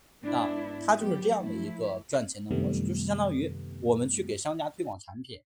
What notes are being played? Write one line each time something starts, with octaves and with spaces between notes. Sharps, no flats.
G#2 B3 D4 E4
F3 F#3 B3 G4
F3 A3 E4
F#2 C3 D#3 G3 A3 B3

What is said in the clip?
啊，它就是这样的一个赚钱的模式，就是相当于我们去给商家推广产品。